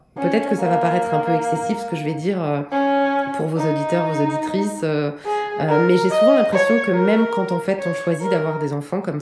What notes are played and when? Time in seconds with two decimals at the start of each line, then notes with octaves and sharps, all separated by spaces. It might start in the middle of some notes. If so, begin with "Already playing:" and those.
0.18 C#4
0.60 A#3
2.72 C#4
3.56 D#4
5.25 G#4
5.68 A#4
6.10 D#5
6.52 C#5
6.95 A#4
7.79 C#5
8.22 A#4